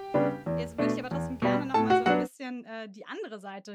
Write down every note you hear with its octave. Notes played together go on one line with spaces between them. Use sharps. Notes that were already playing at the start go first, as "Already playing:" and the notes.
Already playing: G4 G5
C#3 G3 B3 D4
E2
B2 A3 D4
E2
B2 G3
A2 A4 A5
F#4 F#5
F#3 B3 D4 F#4 F#5